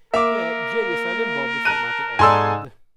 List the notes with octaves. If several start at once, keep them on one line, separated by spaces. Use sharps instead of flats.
A#3 A#4 E5 D6 F7
A5 A#5 F#6 D#7
G#2 A4 D5 G#5 C6 E6